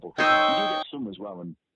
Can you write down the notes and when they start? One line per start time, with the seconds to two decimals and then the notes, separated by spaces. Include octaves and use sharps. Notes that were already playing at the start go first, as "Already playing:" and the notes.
0.18 D#4 C5 C#5 G5 C#6 D#6 E6